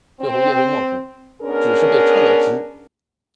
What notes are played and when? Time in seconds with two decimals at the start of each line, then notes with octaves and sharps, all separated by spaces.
0.21 C4
1.42 B3 C#4 D4 G#4 A#4